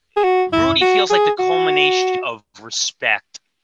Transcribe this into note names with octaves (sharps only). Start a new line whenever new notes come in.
G#4
F#4
E4
F#4
G#4
F#4